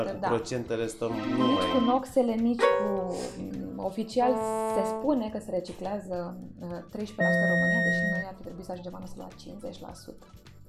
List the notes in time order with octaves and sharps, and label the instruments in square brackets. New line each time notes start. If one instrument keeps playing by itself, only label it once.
[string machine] C4 D#4 E5
[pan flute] C6
[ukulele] G4 A#4 B4 C#5
[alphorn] A3
[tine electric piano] F3 C5 E5 [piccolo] A#6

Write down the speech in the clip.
ajută, cu da. procentele stăm nu nici mai... cu noxele, nici cu... Mm, oficial se spune că se reciclează 13% uh, în România, deși noi ar fi trebuit să ajungem anul la 50%.